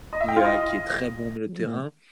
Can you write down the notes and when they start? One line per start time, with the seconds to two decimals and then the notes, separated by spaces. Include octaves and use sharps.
0.13 D#5
0.21 E5
0.28 G5
0.36 F4
0.44 D#5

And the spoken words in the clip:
qui, euh, qui, est très bon au milieu de terrain,